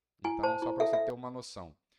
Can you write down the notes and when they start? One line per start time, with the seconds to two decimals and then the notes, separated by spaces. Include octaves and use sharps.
0.25 E4 G#5
0.43 C5 A5
0.62 E4
0.80 A4 E5
0.93 E5